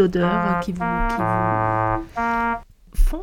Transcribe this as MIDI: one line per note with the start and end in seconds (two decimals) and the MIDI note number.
0.22 0.60 53
0.80 1.15 58
1.18 1.95 45
2.16 2.53 58